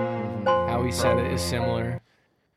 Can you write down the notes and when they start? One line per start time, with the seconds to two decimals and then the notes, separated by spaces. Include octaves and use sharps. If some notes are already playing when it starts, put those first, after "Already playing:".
Already playing: A#2 A#3 C5 G#5 C6
0.46 F2 F3 C5 G#5 C6
1.02 C5 G#5 C6
1.59 C5 F5 A#5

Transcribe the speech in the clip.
mm-hmm. how he said it is similar,